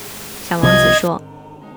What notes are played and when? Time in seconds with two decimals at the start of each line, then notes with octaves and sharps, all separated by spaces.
0.63 C2 C3 F3 D#5 G#6